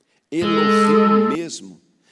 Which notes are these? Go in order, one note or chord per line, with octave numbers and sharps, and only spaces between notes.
G#3 A4